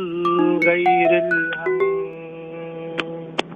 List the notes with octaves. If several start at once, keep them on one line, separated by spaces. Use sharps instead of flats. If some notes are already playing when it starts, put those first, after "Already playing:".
D6
D#4
C#7
F#5
E5
F#6
F#4
G4